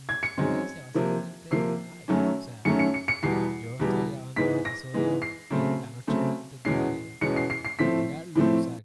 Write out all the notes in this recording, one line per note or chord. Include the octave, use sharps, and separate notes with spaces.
G#6
C#7
F#2 D#3 G#3 C4
C3 F3 A#3
C3 F3 A#3 C7
F#2 D#3 F#3 A3 C#4
F#2 D#3 F#3 A3 C#4 C#7
C#7
C#7
C#7
E2 B2 G3 C7
E2 B2 G3
G#2 E3 G#3 B3 B6
A#6
G#2 E3 G#3 B3
C7
C#3 F#3 A3 C4
C#3 F#3 A3 C4
E2 B2 G#3 C#4 C7
E2 B2 G#3 C#4 C#7
C7
C7
C7
A2 F3 A3 C4 B6
A2 F3 A3 C4